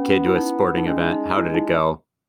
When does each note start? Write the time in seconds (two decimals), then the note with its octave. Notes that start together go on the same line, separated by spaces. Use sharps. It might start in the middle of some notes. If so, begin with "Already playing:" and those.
Already playing: B3 C#4
0.26 E4
0.36 D#4
0.78 D#4
0.87 G#3 C#4
1.12 D#4
1.37 G#3 E4
1.54 D#4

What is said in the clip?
kid to a sporting event? How did it go?